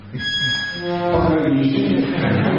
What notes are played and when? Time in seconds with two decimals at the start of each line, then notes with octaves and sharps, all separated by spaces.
0.19 G#6
0.71 F3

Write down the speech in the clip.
Пограничник.